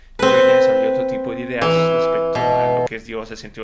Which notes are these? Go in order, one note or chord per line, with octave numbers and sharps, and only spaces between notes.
C4 B4
E3
B2